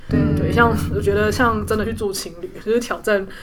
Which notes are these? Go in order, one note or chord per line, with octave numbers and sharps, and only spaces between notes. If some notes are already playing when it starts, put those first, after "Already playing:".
F#1 E2 D3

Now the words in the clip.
对对，像我觉得像真的去住情侣，就是挑战